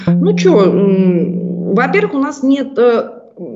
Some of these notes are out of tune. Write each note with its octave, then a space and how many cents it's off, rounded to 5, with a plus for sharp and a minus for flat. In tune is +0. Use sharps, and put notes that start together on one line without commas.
F3 +10